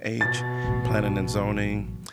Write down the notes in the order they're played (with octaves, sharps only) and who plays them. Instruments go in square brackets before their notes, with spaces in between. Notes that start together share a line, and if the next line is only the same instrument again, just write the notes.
[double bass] B2 [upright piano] A6
[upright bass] A1 F#3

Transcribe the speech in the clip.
H, Planning and Zoning,